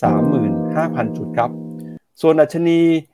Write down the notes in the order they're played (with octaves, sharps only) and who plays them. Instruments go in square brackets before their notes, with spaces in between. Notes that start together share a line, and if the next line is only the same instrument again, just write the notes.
[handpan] E3 A#3 D#4 F4 G4 C5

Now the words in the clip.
35,000 จุดครับ ส่วนดัชนี